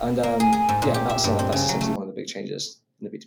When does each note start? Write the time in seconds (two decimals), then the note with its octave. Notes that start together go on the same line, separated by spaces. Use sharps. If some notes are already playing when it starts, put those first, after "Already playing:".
0.23 A#3
0.40 G#4
0.53 G#4
0.69 G#2
0.82 A#2
0.94 G4
1.09 E5
1.24 G2
1.39 C4
1.52 C#3
1.69 F#3
1.81 A3